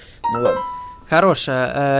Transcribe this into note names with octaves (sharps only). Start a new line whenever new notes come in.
A#5
E6
C5
B5